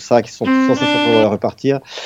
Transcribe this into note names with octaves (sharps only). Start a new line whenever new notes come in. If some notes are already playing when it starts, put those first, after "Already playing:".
C4
D4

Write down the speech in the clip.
ça, qui sont sans cesse en train de repartir.